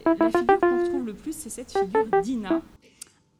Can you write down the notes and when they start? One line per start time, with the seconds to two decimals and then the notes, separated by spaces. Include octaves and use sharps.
0.06 E4
0.21 E4
0.35 F4
0.49 G4
0.63 F4
1.75 G4
1.95 A4
2.13 G4
2.51 E4